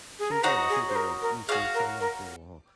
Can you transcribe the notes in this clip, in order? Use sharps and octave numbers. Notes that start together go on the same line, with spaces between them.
G#4
A#4
D#4 F#4 C5 C#5 F#5
G#4
C5
A#4
A#4
F#4 G#4 C#5 F5
A#4
A#4